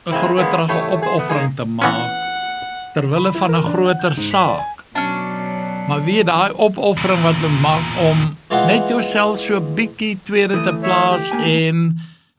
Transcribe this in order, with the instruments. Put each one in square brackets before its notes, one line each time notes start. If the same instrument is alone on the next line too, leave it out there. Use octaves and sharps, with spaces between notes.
[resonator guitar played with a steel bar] G#3 A#3 C4 E4
G#3 A#3 B3 C#4
A2 C#3 A3 G4 C#5
G#4 C5
A3 B3
G#3 A#3 D#4 G#4
[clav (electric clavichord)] E3 B3 C#4 [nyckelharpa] F#5
[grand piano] B5
E4
A#4
D4
F#5
G6
G#2
B6
D5
G#5
[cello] B2 F#3 [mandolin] C#4 D4
[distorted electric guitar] E2 A#2
[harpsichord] E3 G#3 F4 F#5
[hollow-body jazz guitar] E3 A3 [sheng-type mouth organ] D#6
[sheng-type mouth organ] C#5 E5
G4
[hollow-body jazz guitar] A3 A#3 G#5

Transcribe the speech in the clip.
'n groterige opoffering te maak ter wille van 'n groter saak. Maar wie daai opoffering wat hulle maak om net jouself so bietjie tweede te plaas en